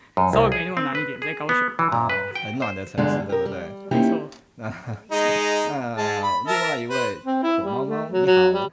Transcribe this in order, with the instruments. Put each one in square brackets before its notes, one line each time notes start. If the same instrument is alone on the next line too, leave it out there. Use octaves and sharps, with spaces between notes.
[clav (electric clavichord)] F#2
C2
G#4
C4
B4
G#4
B3
E3
A#2
B4
G5
C5
[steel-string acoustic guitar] E2 G2 D3 G3 G#3
G4 A#4
G3
A#3 C4 C#4 D#4 E4 G4
[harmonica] G#3 D#4 D#5
G#3 A5
B5
A#4 E5 A5
B4 C5
[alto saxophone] C4
E4
G3
A3
F#3
F#3
G3